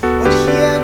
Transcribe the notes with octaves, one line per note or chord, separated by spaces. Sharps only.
B3 F#4 A4
D3 G4 B4
D3 B4 D5